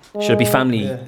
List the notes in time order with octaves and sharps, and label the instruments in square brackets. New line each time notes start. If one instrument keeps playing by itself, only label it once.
[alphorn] G#3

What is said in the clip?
Should it be family Yeah.